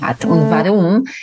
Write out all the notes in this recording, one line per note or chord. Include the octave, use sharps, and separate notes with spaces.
A3